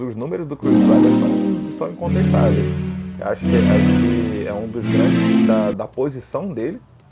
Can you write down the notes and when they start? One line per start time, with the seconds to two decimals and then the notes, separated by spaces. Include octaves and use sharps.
0.61 A#2 G3 C4 D#4
2.01 F2 D3 F#3
3.39 F2 D3 F#3 B3 E4
4.79 A#2 F3 A3 C4 E4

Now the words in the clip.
Os números do Chris Webber são, são incontestáveis. Eu acho que, acho que é um dos grandes da, da posição dele.